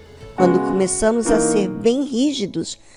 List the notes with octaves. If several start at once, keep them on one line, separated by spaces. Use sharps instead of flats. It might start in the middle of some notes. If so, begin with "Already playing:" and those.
C#3 G#3 B3 F#4
E3 A#3 D#4